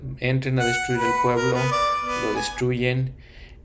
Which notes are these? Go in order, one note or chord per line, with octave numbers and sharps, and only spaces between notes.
F#5
B4
A#4
B3
D5
B3
G#5